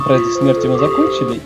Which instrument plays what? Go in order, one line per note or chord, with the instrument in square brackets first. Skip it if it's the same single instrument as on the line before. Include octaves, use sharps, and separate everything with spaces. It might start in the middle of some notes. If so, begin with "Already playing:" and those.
Already playing: [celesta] C#6 D#6
F4
C5
A4
D6
G4 C#6 D#6
C5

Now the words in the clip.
праздник смерти мы закончили